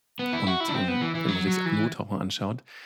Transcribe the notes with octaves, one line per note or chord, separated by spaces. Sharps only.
B3
E4
F#4
E4
D4
C4
B3
E3
E3
F#3
F#3
E3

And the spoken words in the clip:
Und ähm, wenn man sich das Abnottauchen anschaut,